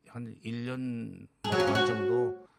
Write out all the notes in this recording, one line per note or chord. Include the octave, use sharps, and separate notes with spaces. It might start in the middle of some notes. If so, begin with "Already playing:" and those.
G#4
F#3
F4
C#4
F#4